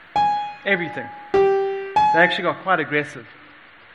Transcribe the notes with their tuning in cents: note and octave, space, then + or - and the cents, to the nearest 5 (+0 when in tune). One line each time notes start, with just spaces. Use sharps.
G#5 -5
G4 -5
G#5 +35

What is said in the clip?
Everything. They actually got quite aggressive.